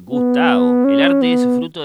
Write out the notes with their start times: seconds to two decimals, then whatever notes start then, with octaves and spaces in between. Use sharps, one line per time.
0.10 B3
0.84 C#4
1.22 B3